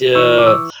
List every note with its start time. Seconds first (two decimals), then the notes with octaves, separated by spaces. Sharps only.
0.15 E3 C#6 E6
0.38 D6
0.46 C#6 E6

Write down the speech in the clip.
е,